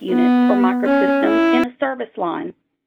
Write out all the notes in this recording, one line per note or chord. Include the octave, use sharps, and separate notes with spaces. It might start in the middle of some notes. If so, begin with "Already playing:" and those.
B3
C#4
E4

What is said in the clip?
units or microsystems in a service line.